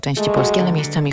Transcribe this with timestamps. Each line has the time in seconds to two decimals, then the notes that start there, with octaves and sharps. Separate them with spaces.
0.17 G#3 A3
0.37 F#3
0.58 D3
0.78 D3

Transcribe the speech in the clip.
części Polski, ale miejscami